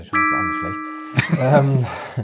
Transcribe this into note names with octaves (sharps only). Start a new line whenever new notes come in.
D#4 D6 E6 G#6 B6 D7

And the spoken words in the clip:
Chancen auch nicht schlecht. ähm,